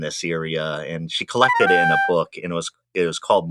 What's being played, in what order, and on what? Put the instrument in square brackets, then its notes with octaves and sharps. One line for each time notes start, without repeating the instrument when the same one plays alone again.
[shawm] G5
B5
A#5
F5
G5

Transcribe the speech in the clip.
this area, and she collected it in a book, and it was it was called